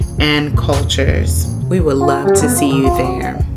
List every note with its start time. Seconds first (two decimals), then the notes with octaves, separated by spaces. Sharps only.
0.50 C#2 F#2 A#2 A#3
0.82 E1
1.42 A2 E3 A#3
1.61 C3
2.01 F4
2.25 G3
2.41 B3
2.57 F4
2.69 D#3
2.84 F4
3.04 F#4
3.23 F#5